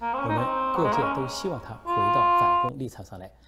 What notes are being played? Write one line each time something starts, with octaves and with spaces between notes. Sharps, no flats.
A#3
C4
C#4
D#4
C4
F#3
G#3
A#3
C#4
F4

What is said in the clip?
我们各界都希望他回到反共立场上来